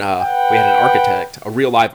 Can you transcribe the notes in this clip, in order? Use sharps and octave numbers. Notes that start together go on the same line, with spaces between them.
B4 F#5 G5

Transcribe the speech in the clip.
uh, we had an architect, a real live